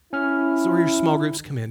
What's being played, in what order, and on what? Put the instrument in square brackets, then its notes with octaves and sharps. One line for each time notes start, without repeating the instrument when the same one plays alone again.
[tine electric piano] C#4 F6 [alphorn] E4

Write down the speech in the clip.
This is where your small groups come in.